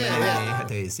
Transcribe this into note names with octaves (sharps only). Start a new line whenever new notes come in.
F#3 B3 D4
G4
F#4
G4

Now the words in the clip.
many, yeah. many days.